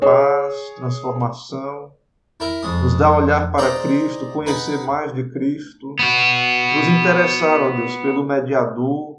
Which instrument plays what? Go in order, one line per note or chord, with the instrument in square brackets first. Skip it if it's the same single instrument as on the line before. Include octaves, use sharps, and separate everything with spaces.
[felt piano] G#4 C#5
[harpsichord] E4 A#4
F2 G#3 D#6
G#4 C5 D5 D#5 G5 A#5
D#4 B4 F#5 G#5
[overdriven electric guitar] B3 F#4